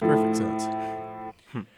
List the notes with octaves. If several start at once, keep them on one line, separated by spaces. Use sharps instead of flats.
A2 F3 A4